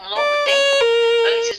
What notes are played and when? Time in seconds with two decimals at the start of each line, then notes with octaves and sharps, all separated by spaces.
0.16 D5
0.48 C#5
0.81 A#4